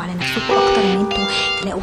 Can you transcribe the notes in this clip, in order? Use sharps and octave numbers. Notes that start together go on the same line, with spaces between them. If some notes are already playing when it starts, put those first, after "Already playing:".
C3
F2 B3 G4 A#4 F#5
F5